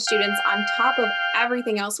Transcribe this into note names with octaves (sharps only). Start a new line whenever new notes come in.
F5 G5